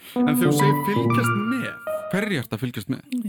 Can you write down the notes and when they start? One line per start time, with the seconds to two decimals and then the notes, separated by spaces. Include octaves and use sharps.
0.16 B3
0.45 D3
0.60 B5
0.96 A#2
1.10 D6
1.24 F6
1.87 D#5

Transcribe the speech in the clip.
En þegar þú segir fylgjast með, hverju er þetta að fylgjast með?